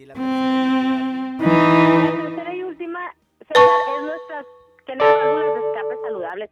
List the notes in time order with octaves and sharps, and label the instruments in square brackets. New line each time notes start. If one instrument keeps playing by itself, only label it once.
[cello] C4
E3 D#4
[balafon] B4 A5 C#6
[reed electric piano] A4 D5